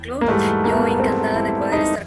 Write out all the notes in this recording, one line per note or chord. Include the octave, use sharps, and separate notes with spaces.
A#3
G#2 E3 G3 A3
A#3
B3
A#3
C4
E4
D#4